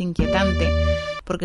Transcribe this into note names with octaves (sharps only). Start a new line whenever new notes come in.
D#2 D5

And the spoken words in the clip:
inquietante, porque